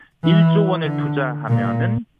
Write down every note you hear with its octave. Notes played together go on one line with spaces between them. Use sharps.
E3
D3
A#2